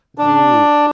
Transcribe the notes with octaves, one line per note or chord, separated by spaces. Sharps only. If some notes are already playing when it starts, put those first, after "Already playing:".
D4